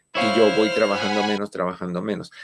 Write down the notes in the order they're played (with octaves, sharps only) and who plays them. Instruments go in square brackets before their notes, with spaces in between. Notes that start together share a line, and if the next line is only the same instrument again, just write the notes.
[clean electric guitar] E4 C#5 F5 [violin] C5 F6
[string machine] F#5 G#5 B5